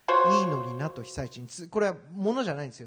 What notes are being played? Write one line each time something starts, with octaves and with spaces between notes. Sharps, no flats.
F4 F#4 C5 C#5